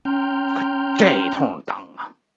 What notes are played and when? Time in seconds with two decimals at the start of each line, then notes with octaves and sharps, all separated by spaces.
0.05 C#4 G5 A#5 C6 F6 G6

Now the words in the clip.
可这通等啊，